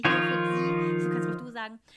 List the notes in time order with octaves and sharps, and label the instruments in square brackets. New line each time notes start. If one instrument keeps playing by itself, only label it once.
[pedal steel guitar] D#3 F3 D#4 F4 C#5